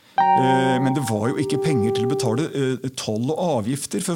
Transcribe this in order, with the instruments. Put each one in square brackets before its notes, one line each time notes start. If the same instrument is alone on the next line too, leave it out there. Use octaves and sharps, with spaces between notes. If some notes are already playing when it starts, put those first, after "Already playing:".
[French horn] F#3 [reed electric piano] G5 A#5
[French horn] G4